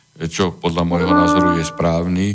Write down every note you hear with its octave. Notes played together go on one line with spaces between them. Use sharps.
C4
A#4
D4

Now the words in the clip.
čo podľa môjho názoru je správny